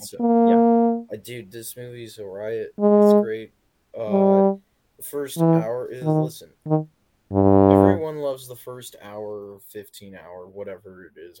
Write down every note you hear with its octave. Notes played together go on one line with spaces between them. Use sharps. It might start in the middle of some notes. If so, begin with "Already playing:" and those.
A#3
G#3
G3
E3
D#3
D#3
G2